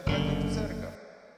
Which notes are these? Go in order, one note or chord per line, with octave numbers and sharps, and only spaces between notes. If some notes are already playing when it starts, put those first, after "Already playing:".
F#1 D3